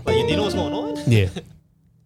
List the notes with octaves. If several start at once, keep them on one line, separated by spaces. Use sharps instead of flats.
A4
A#4
D4
F4
D4